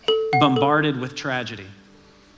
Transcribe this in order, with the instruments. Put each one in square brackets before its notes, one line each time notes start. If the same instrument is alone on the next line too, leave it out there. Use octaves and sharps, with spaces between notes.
[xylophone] A4
F#5
A4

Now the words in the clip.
bombarded with tragedy.